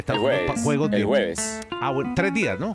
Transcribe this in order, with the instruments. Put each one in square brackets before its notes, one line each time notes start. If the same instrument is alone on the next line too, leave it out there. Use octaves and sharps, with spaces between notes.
[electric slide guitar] A#5
D4
A#3
G#3
A3
F4
B3
C#4
B4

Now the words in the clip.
Estados Unidos, pa- jueves, juegos de... el jueves. Ah, bueno, tres días, ¿no?